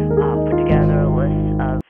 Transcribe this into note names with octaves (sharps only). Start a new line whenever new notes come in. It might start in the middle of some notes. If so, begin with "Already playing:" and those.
Already playing: D#2 D#3 G#3 G#4
A#4
G#4
D#4
F4
G#1 G#2 D#3